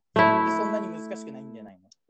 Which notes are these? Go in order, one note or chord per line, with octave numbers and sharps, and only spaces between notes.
A3 E4